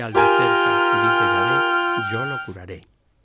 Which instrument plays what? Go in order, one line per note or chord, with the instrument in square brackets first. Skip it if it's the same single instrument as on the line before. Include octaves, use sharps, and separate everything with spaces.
[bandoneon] F4 [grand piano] G4 A#4 G#5 [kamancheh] G5 F6